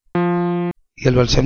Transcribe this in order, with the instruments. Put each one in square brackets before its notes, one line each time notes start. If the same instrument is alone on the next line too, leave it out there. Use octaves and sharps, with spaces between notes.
[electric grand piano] F3